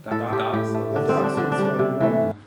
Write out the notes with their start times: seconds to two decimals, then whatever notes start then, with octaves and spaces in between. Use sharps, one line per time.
0.11 A2 A4
0.32 A3 G4
0.53 A2 G4
0.74 A3
0.96 D3 D4
1.09 C4
1.17 G3
1.24 D4
1.37 D3 D4
1.52 D4
1.58 G3
1.65 D4
1.79 C3
2.00 E3 A3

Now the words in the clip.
Dark, Dark- Souls. Äh, Dark Souls 2, genau.